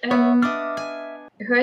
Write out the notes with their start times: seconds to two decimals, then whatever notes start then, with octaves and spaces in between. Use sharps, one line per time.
0.11 B3 C#5 E5 F#5
0.42 D4 D#5 E5 D6 F6
0.77 G#5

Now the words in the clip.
ähm, höre